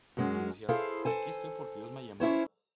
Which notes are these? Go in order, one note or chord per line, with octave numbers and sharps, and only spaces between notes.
F#2 F#3 G#3 C4 C#4
E4 G#4 A4 C5 F5
A4 C5 G#5
C#4 E4 C5 C#5